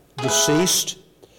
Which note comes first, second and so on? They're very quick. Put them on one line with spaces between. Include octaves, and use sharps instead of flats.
G#4 E5 B4